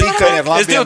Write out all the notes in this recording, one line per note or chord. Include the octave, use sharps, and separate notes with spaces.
D#5
G4
G#4
G4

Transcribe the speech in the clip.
Tikai ar es labiem